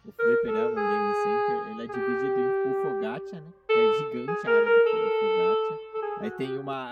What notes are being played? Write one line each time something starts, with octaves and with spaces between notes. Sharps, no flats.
A#4
A4
G#4
G#4
G4
A4
G#4
A#4
A#4
A4
A4
G#4
F#4
G4